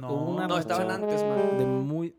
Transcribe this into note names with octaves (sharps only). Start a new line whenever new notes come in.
D#4
A2
G#3
G3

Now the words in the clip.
No. No, estaban antes mal. de muy...